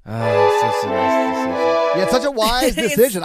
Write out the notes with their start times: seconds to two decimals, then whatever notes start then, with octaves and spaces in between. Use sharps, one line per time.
0.22 G#4 B4 D5 A5
0.88 C4 E4 A4
1.51 E4 B4 D5 G#5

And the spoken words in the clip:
Ah, such a nice decision. Yeah, such a wise decision.